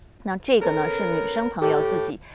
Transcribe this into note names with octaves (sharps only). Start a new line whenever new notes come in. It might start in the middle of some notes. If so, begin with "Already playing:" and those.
B3 C#4 A4 A#4
A2 G4 A4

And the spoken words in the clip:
那这个呢是女生朋友自己